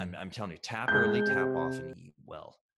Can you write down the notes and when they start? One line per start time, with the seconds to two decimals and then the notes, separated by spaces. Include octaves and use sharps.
0.88 G#3 G6
1.26 C3